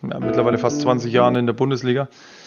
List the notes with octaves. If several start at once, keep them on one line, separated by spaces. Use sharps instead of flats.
B3 E4 A4
D3
F#3 A3 D4 F#4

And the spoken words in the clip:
ja, mittlerweile fast 20 Jahren in der Bundesliga.